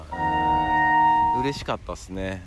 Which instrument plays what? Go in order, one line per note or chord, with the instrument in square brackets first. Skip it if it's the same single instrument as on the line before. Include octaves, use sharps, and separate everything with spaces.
[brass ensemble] D#3 A#3 F#5 A#5